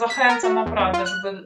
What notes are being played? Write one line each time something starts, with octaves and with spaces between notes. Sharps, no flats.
B6
A#4
F#4
E2
E2
F4
F#6